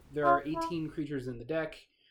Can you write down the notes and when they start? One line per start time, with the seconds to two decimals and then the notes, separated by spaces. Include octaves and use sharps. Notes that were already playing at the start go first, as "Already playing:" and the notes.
0.25 F4
0.55 E4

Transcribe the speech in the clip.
There are 18 creatures in the deck,